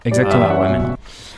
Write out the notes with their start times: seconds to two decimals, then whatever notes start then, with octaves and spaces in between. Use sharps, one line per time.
0.11 G3 D5
0.31 E2 E5
0.50 C#4 F#5
0.69 B2